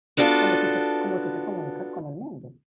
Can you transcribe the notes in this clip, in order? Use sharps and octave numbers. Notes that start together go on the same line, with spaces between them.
B3 D4 F4 F#4 A4